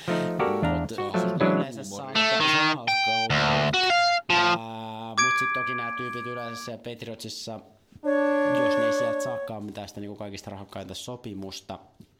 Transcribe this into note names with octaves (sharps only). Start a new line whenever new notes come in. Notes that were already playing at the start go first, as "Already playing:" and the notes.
F3 A3 D#4
A#3 F#4 G4 A4 A#4 D5
E2 D4 F5 A#5
F#4
F3 F#3 A3 A5
E3 F#3 G#3 C#4 D4 E4
A3
D#3
G5
D2
F#4
F5
F3
D6 G#6 D7
D4 C#5